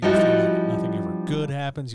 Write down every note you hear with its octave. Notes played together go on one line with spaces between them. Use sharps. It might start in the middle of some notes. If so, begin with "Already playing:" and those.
F3 G3 C#4 D#4 E4 F#4